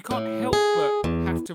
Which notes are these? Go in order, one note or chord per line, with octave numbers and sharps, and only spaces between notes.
A2
G#4
E2